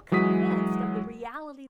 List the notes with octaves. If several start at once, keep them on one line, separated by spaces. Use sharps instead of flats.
E3 F#3 G#3 D#6 B6